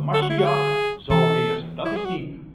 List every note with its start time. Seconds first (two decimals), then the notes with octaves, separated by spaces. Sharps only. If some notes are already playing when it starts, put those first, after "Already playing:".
Already playing: D3
0.14 A4
0.22 F#4
0.30 E4
0.38 F#4
0.46 G#4
1.10 E3 A4
1.85 E4
1.96 G#4
2.05 F#4